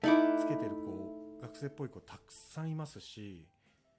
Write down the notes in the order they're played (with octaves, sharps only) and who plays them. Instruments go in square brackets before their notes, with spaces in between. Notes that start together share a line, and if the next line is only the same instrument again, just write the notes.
[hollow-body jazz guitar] A3 E4 [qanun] D#4 F#5 D6